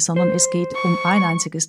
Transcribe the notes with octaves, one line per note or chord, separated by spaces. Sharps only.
C5
C#6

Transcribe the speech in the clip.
sondern es geht um ein einziges